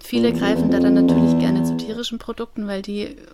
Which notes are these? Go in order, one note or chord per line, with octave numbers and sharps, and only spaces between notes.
A#2
E2
F2
E2
F2
E2